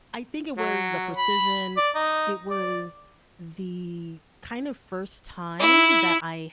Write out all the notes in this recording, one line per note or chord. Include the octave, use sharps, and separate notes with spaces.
F#3
B5
D5
D#4
D5
E4